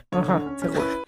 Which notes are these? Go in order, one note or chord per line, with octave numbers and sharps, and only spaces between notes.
D3 C#5
D3
C#4
C#4
E4 B4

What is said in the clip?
Ajá, seguro.